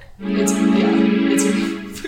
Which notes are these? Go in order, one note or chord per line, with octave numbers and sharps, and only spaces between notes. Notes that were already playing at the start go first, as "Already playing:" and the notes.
G3 A3 C#4 E4 G#4